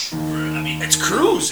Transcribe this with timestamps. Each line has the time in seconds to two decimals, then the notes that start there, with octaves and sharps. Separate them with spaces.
0.12 D#2 D#3 A#3 D#4